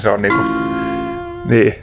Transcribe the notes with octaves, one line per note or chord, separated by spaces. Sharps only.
A1 E4 F4 C#6 F6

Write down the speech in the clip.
Se on niinku, niin,